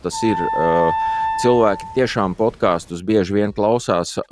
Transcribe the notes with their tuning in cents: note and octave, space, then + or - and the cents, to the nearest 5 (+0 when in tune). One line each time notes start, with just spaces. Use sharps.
A5 +15